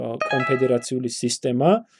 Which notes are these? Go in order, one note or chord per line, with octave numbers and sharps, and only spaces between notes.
D#5
G#5
E5